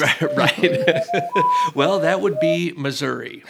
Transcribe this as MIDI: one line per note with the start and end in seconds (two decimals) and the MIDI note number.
0.22 0.48 74
0.62 0.89 72
0.92 1.02 76
1.08 1.29 77
1.31 1.66 83
1.78 2.21 74
2.22 2.32 68
2.35 2.52 75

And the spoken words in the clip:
right. right. well, that would be Missouri.